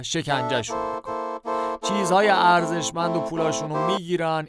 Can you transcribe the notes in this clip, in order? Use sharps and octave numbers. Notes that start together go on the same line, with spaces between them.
D4 A4 E5
A#3 E4 A4 C5
A#3 E4 A4 C5
A#3 E4 A4 C5
A#3 E4 A4 C5
A3 C4 E4
A3 C4 E4
A3 C4 E4
A3 C4 E4
A#3 E4 G4 C5